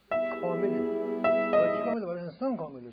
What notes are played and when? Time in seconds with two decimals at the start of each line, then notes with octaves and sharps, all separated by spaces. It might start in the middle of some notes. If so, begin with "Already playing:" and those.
0.11 G3 B3 E4 G#4 E5
1.24 E5
1.53 D#5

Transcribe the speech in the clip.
کامله. برای کی کامله؟ برای انسان کامله.